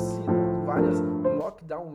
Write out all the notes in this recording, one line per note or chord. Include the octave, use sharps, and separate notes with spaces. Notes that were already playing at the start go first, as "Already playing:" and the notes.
Already playing: A2 F3 A3 C5
A2 F3 A3
G2 F3 A3 A#4
C5